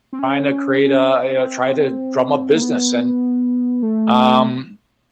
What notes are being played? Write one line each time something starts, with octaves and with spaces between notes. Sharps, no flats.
C4
C#4
C4
A#3
B3
A3